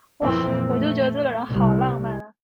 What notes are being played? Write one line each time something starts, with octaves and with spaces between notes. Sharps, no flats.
F2 A#2 E3 A#3 C4
A3
C2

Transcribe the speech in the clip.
哇，我就觉得这个人好浪漫啊！